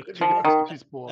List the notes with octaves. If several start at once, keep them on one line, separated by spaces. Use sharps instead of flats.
F3
D#3